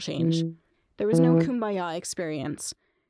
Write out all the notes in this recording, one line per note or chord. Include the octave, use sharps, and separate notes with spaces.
E3
E3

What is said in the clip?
change. There was no kumbaya experience.